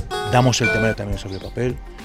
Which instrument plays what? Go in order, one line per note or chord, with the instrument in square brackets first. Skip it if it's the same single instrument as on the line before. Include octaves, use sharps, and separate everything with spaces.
[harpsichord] F#4 G#4
[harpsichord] F3 A3 [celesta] F#6 D7